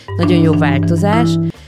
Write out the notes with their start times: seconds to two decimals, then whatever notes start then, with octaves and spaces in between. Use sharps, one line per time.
0.08 G2
0.23 E3 D4
0.38 G2
0.53 E3 D4
0.68 G2
0.83 E3
0.98 G2
1.13 E3 E4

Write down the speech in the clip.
nagyon jó változás.